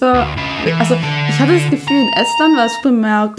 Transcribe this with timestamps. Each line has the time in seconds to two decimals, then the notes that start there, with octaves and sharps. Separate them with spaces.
0.14 D2
0.37 C#3 B4
0.66 E3
1.03 D3 A4
1.88 A#5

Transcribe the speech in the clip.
war also ich hatte das Gefühl, in Estland war der Supermarkt